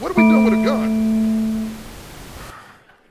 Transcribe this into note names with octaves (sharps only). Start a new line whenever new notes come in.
A3 D7